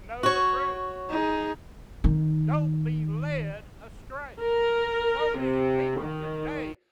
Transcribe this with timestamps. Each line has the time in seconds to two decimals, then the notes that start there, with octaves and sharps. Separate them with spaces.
0.23 F#4 C#5
1.11 D#4 G#4
2.04 D#3 D#4
4.40 A#4
5.38 C3
6.02 D#3